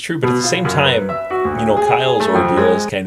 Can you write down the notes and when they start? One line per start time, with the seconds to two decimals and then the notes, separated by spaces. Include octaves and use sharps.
0.23 B2
0.44 F4
0.65 F#2
0.85 B4
1.09 E5
1.30 F#4
1.45 D2
1.77 G#4
2.06 G#4
2.20 A3
2.34 F2
2.57 G#3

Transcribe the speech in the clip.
true. But at the same time, you know, Kyle's ordeal is kind